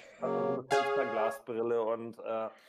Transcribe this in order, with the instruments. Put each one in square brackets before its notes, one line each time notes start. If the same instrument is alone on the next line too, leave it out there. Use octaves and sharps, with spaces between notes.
[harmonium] C#3 F#3 A#3
[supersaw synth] G#4 F5 [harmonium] C#5